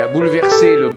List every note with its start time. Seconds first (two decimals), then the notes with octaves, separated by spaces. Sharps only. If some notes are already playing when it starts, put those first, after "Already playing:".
Already playing: C#5
0.21 B4
0.43 G4
0.52 A4